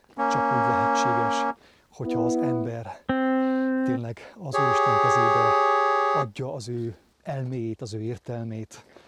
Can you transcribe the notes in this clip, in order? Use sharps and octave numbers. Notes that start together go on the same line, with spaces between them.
A#3 C#4
B3 E4
C4
G4 G#4 C#5